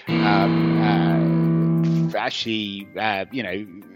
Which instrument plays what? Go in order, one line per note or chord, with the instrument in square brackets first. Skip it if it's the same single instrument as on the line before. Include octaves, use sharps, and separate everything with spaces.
[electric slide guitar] E3 A#3